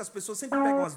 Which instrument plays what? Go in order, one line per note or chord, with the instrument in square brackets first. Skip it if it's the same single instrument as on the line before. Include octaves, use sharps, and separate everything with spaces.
[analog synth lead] C#4